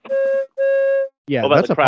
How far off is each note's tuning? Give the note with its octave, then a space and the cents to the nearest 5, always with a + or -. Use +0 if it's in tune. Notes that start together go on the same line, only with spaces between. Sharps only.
C#5 -40
C#5 -30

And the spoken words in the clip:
Yeah, that's a Crown?